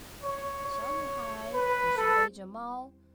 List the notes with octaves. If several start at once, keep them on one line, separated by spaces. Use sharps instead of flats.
C#5
C#5
B4
A4